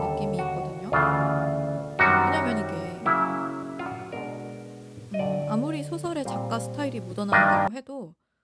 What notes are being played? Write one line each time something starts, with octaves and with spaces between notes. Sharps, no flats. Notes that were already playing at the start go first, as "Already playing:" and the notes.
Already playing: D#2 D3 G3 A#3 C#4 A4
F#4
D2 C#3 E3 F4
F#2 D#3 G3 C4 F#4
C#3 F#3 A#3 E4
F4
F#4
B2 G#3 B3 D4 A#4
D#5
F2 D3 F#3 D5
A#2 G3 C4
G2 D#3 G3 A#3 D4 D#5